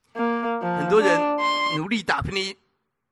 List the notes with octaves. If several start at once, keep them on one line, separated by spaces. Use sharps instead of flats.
A#3
F3
D4
C6